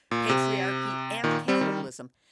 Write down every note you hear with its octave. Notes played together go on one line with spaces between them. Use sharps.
A#2
C3
A#2 D#3
G3 C4
D#3 G3